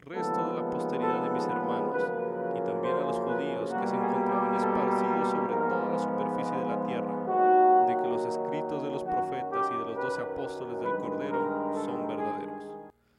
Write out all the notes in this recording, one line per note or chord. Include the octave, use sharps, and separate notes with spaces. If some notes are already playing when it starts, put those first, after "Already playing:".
D#2 C#3 F3 G#3 B3 A4
A4
B4
F#2 C#3 F3 A#3 B4
B4
C5
B4
B2 G3 A#3 F#4
G#4
G4
A4
G#2 F3 G#3 B3 A#4
D#2 D#3 F#3 F#4
F#2 D#3 F#3 F#4
G4
B4
G2 D#3 G#3 B4
A#4
A4
G#4